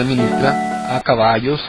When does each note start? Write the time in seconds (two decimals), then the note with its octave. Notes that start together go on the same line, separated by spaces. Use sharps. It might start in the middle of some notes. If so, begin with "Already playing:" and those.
0.18 D3 F#3 A3 E5
0.31 F#5
0.44 E5
0.71 F#5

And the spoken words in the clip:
administra a caballos,